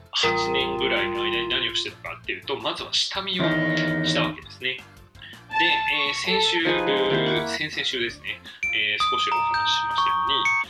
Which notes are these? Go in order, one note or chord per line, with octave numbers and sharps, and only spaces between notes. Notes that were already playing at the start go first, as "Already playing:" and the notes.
A1 G3 F4 A#4 D#6
E2 D#3 D#4
A5
C#6
A4
F3 D#4 G#4 B4
G#3
D#3 A#3 E4 C5
F#5 C#6 D6
D7
D#6
A#5
G6
C#6
C#7